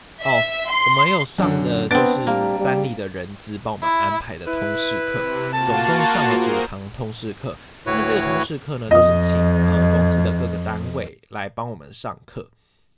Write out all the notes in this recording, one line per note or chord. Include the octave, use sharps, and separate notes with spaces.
E5
C6
F#2 D3
B3 C4 D4 A6 D7
G3 A#3
G3
E4
E4 B4
C3
A#3 F4 F#4 A5
G#4 A#4 C5
D2 A2 E4 F#4 B4 C#5
F2 D#5 D#6